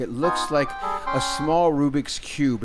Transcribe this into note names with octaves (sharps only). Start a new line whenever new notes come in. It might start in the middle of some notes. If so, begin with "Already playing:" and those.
B3 D#4 F4 G#5
D6
G5
G3 G#4 A4
C#4 G5 C6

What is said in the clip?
It looks like a small Rubik's Cube.